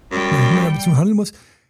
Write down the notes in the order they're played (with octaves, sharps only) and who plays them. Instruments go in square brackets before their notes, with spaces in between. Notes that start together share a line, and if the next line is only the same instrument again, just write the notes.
[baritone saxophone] F#2 [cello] G3 G5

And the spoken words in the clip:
Wenn ich in meiner Beziehung handeln muss.